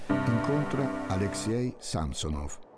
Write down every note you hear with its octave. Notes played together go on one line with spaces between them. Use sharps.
G2 C3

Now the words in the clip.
Incontra Alexei Samsonov